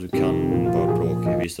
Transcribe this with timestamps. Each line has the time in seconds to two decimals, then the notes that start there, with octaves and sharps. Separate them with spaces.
0.13 C3 D#3 G4
0.51 A#2 F3
0.66 F4
0.77 G4
0.88 A#2 F3 G#4
1.26 A#2 F3 D#5